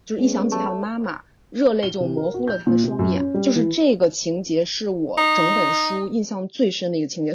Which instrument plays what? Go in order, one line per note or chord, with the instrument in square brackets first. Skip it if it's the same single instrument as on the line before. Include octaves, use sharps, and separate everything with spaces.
[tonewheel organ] G#3 B3 C#4
[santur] A3
[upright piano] G7
C3
A#4
F#4
G6
A#2
C3
F#2
C#4
G3
E3
[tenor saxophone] D#4